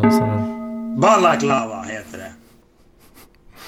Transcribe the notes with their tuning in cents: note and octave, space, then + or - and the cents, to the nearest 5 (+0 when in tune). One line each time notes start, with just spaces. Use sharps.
A#3 -20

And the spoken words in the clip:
och sådär. Balaklava heter det.